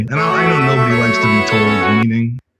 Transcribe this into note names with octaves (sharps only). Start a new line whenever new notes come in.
A3 C#5
F#4
E5
A4
A3 E5
A3 E5
A3 C#5
F#3
E4
B3
A4
C#4
F#4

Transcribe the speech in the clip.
And I, I know nobody likes to be told anything.